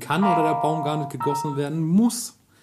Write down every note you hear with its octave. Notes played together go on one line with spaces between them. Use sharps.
F5 G#5 A#5 B5 D6
A#5 E6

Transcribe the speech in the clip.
kann oder der Baum gar nicht gegossen werden muss.